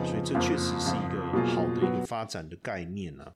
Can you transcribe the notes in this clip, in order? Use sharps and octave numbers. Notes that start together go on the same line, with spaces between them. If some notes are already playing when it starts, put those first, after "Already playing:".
Already playing: F2 C#3 F3 B3 D#4
F#1 F2 F3 A#3
F#1 F2 F3
B2 F#3 A#3 F4 G#4
F#3 B3 F#4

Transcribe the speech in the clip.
所以这确实是一个好的一个发展的概念啊！